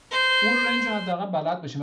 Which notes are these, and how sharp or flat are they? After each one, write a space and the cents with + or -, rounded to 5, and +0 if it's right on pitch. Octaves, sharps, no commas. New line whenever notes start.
C5 -15